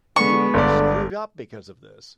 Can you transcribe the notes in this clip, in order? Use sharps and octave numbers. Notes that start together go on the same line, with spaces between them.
D3 G#3 B3 C#6
G1 D3 D5